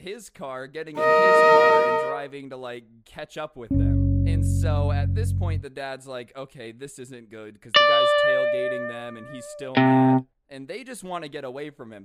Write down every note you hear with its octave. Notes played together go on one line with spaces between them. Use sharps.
A#4 D#5
F#1 C#4
D5
C3